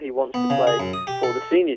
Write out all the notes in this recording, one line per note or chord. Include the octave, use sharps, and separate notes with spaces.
B3
C#3
G#4
F#2
D#6
G4
A4